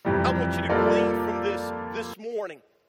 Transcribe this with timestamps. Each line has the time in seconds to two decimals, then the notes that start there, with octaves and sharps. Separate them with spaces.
0.05 F2 C3 E3 G3
0.69 G3 A#3 F4 A4 D5